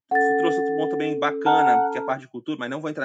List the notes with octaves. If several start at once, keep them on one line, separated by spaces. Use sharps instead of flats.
C#4 A4 F#5 A6
F#5 A5 A#5 F6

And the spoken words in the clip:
trouxe outro ponto também bacana, que é a parte de cultura, mas não vou entrar